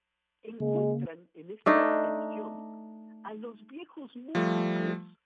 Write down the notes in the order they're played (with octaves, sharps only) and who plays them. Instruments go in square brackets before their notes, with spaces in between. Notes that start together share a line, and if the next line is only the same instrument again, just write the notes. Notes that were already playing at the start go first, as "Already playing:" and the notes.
[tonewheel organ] C#3 A#3 [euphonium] G#3
[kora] A3 D4 D#4
[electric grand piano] F3 G3 A3